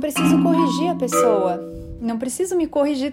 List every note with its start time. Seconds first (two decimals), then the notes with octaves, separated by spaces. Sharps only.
0.16 F3 C4 C#4 D#4 E4
0.54 B5 C#6
1.12 E4 B4 D5 D#6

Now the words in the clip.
preciso corrigir a pessoa. Não preciso me corrigir